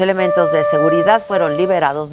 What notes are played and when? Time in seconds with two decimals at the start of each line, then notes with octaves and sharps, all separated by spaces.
0.19 D5
1.30 D5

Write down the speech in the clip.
elementos de seguridad fueron liberados